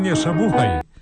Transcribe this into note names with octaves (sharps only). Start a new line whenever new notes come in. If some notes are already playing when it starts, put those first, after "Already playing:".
Already playing: G#2
D#4
G#2
D#4
D#3
B3